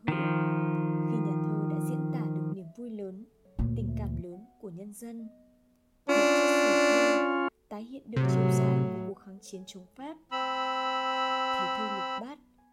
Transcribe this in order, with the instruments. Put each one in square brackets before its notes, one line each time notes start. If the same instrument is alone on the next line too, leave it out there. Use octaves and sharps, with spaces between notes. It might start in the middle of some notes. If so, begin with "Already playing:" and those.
[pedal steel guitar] D#3 F3
[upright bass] D2 A#2
[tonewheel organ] C#4 F4 [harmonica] D4
[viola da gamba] A2 F#3 [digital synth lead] C3
[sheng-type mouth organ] C4 B5 E6